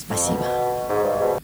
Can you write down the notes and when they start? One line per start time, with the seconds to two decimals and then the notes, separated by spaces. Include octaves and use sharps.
0.10 F2
0.26 B2
0.89 G#2
1.04 G2
1.21 B2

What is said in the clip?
Спасибо.